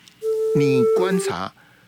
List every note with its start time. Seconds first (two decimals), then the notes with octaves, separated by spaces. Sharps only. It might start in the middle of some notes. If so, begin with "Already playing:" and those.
0.22 A4
0.97 F#4
1.10 G4